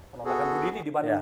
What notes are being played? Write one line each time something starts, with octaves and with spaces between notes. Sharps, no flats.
B3 F#4 G#4 A4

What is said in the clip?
penolakan Rudini di Bandung Ya.